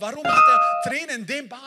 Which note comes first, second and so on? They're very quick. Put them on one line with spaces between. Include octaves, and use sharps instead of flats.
F5 D#5 E6 D#6